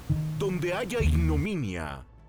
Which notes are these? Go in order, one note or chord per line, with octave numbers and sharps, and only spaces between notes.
D#3
D#2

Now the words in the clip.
Donde haya ignominia,